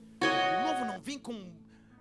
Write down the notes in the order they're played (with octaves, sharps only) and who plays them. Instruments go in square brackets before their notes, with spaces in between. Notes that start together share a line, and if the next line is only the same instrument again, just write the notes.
[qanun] F#4 C#5 D#5